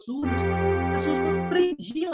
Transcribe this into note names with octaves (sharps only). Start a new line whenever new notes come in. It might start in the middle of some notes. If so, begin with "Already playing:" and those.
F2 G4 C#7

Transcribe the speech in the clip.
surdas, as pessoas prendiam